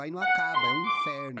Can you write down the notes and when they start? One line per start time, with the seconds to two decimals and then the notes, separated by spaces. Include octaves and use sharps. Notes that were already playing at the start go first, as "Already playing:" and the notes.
0.21 F#5
0.54 C6
0.86 D6